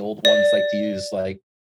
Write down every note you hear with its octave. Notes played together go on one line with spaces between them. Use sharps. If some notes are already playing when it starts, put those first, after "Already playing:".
D5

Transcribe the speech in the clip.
old ones like to use like